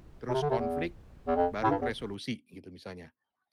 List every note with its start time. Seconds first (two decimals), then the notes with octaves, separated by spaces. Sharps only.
0.29 B2
0.34 C3
0.42 D3
0.50 C3
0.59 E2
1.28 E2
1.36 F2
1.64 A2
1.71 G2
1.82 E2